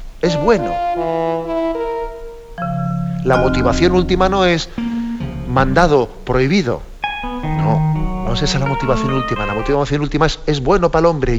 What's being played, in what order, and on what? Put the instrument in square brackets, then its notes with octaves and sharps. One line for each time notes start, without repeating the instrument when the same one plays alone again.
[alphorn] D4
F4
E3
E4
A#4
[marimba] C#3 F3
D#2 C4 F#4 D#5 G#5 F6
[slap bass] A#3
C2 C#3 F3
F#2 C#3 G3
[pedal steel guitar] G#5
B3
D#3
F#3
A#4
A3
D#5
C5
G4